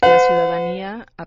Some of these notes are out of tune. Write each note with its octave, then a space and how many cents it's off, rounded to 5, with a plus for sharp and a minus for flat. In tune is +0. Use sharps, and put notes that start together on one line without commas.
C5 -45 F#5 -25